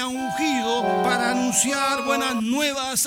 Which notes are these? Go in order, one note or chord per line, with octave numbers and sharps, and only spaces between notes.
E4 G5
F#3 G#3
G3
C#4 C#5 D#6
A#3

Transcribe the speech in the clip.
ha ungido para anunciar buenas nuevas